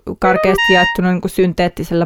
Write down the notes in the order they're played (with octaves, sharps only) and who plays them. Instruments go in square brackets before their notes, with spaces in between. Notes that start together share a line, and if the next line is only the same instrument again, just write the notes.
[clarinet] B4
D#5
G4
A#5